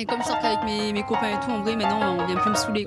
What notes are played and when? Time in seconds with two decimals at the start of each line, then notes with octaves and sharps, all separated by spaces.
0.09 F3 F#5 A#5
0.20 F#5 A#5
0.26 D#4
0.32 F5 A5
0.43 D#4 F5 A5
0.62 F3
0.79 F3
0.97 C4
1.13 C#4 F#5 A#5
1.32 C#4
1.49 C#4
1.67 D#3
1.83 C#4 F5 A5
2.01 C#4 C#5 F5
2.19 C#4 A#4 C#5
2.36 D#3 D#5 F#5
2.47 F#5
2.54 D#4 C#5 F5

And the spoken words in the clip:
Et comme je sors qu'avec mes, mes copains et tout, en vrai, maintenant, on vient plus me saouler.